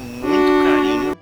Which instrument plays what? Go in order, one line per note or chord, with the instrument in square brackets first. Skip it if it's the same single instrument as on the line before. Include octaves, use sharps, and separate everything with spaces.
[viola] D4 F#4